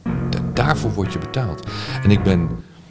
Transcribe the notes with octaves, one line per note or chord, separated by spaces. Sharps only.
F1 C2 F3 A#3
G#1 D2
A2 F#3
G#2
C3
A#1 E2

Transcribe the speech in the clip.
Da daarvoor word je betaald. En ik ben,